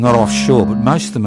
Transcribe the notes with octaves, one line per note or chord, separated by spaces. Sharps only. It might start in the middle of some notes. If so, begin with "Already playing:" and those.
C#2